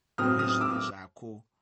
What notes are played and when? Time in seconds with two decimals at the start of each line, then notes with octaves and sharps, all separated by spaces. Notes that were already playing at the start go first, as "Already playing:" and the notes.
0.18 A2 F#3 A3 C4 D#6 F6
0.39 D#6 F6
0.61 D6 E6